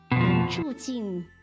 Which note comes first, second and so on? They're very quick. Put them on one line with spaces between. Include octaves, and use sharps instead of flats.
B2 F2 F3